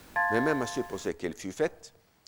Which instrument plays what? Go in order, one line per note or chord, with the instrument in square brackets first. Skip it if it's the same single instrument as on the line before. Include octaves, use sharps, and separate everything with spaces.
[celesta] F5 A5 C6 G#6 A6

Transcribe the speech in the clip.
mais même à supposer qu'elle fût faite,